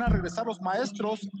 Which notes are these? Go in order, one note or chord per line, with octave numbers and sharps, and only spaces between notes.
F3 E4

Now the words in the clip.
a regresar los maestros